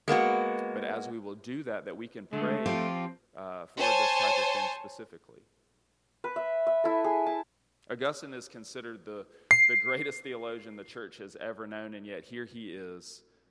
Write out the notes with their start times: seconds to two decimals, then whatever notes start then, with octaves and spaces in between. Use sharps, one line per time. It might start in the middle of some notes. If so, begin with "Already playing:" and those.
0.08 G#3 A#3 B3 F#4
2.33 D3 G#3 A3
2.66 F3 C4 F4 G4
3.76 C5 C#5 G#5 A5
6.24 B4
6.36 E5
6.67 E5
6.84 E4 A4
7.04 G#4
7.26 A5
9.51 C7